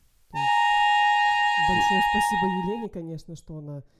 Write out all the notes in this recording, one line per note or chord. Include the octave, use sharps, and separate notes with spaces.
G#5 A#5